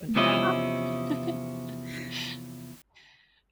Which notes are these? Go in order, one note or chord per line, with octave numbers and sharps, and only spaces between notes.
E2 C3 F3 C#4 E4 D#5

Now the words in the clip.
Und, ja.